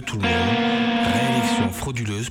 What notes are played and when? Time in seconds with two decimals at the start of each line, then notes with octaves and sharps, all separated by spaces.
0.24 A#3 B3